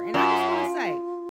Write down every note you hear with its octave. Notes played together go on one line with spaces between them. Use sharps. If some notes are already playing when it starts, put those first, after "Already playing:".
Already playing: F4
F#2